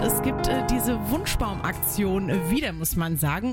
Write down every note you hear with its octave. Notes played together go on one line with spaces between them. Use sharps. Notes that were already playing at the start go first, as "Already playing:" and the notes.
Already playing: F1 F2 D#3 G#3 F4
G#4
F4
G#4
A#4